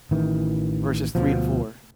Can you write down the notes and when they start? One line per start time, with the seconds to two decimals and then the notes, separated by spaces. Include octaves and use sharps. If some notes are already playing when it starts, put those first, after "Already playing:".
0.11 A1 D#3 E3
1.15 D2 B2 F3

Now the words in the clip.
Verses 3 and 4.